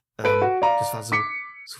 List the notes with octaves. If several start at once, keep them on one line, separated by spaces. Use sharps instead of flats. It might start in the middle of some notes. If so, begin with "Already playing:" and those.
A4 B4 D7
F#4
D5 F5 A#5
D6 B6 C#7